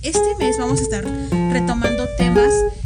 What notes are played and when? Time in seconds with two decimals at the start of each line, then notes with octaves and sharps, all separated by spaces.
0.15 G#4
0.41 A4
1.05 C#4
1.32 F3
1.84 D5
2.20 F3
2.35 G#4